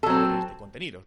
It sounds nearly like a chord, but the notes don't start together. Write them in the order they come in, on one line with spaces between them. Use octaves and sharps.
A4 F#3 C4